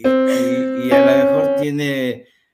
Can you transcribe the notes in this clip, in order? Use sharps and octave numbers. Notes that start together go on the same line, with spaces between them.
C4
C#4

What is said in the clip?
y, a lo mejor tiene,